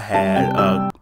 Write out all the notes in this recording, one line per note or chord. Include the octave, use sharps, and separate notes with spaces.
G3 A5
C3 G5
G3 E6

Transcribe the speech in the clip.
had uh